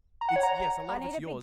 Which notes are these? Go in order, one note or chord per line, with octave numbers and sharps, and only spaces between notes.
A#5
F#5
C#5
A#5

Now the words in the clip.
it's yes, a lot I of need it's to yours.